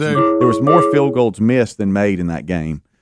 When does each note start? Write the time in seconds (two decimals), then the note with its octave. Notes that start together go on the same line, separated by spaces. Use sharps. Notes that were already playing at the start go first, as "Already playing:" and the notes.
0.15 E4 G#4 C#5 D6
0.41 C#6
0.66 E4 G#4 C#5 D6